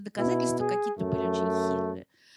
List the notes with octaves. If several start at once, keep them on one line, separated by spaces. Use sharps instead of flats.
B2 E4
G#4
F#2 A3